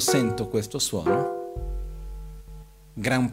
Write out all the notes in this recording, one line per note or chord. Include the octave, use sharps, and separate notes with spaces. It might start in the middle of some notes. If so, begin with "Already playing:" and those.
F#4 A#4 F#5
F4 G4 B4